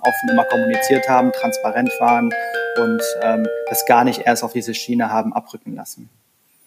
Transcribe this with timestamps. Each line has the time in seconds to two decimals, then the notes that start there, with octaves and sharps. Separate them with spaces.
0.05 G5 G#6
0.28 C5 G6
0.50 C5 G#6
0.74 G5 A#6
0.96 C5 C7
1.19 C5
1.41 C5 D7
1.64 G5
1.86 A#4 D#7
2.08 A#4 D7
2.31 F5 G#6
2.54 A#4 G6
2.76 A#4 F6
2.99 D5
3.22 D5
3.45 A#4
3.67 G5
3.90 A#4